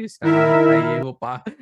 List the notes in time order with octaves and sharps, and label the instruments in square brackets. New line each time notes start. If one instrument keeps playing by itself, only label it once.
[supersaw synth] D#3 E4 A#4 E5